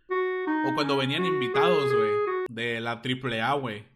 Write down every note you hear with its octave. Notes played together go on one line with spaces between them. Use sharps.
F#4
D#4
C#4
F#4
G#4
G#4
F#4